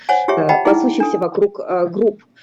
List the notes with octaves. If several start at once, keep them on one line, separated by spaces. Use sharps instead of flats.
C5 C#5 F#5 G#5
F4 G4 G#4 C#5 E5
D#5 E5 F#5 G5 A5 B5
D#4 E4 G#4
D4 A4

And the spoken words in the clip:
пасущихся вокруг групп.